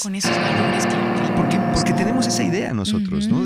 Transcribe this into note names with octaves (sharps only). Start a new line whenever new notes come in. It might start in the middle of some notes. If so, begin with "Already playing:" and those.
A#2 F3 G3